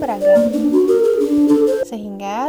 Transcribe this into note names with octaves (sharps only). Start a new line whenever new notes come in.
D5
A#3
D4
F#4
A#4
G#4
D4
A4
C5